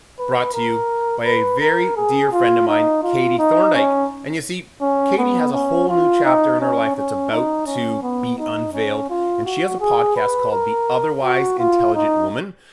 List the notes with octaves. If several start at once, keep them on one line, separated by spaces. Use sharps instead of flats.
B4
A#4
B4
A#4
G#4
F4
D#4
F4
D#4
C#4
C#4
B3
C#4
F4
D#4
C#4
C#4
D#4
C#4
B3
D#4
C#4
F4
F#4
G#4
B4
A#4
F#4
F4
D#4